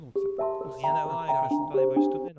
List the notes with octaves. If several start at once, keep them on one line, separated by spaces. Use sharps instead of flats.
G4
A#4 E5 A5 C6
A#4
E5 G5 A#5
A#4
E5 G5 A#5
D4
G4 C5
D4